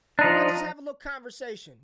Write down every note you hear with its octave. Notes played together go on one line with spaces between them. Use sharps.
F3 D4 D#4